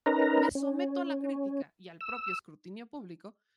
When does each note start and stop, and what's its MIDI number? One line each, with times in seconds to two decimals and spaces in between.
0.06 0.49 61
0.06 0.49 63
0.06 0.49 70
0.06 0.49 71
0.06 0.49 82
0.55 1.62 61
2.01 2.39 88